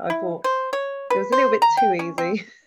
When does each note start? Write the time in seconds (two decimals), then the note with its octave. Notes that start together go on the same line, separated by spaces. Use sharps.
0.10 E4
0.44 C5
0.73 C#5
1.10 B4
1.32 C5
1.62 A#5
1.77 G5
1.99 C#4
2.18 C4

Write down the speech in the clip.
I thought it was a little bit too easy.